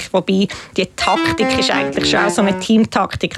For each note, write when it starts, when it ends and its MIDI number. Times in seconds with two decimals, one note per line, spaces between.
1.01 1.14 77
1.15 1.31 64
1.40 1.64 60
1.73 1.88 49
1.93 2.13 38
2.16 2.30 53
2.37 2.59 54